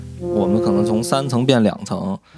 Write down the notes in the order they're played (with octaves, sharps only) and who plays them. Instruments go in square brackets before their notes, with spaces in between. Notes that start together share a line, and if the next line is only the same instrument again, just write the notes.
[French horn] F3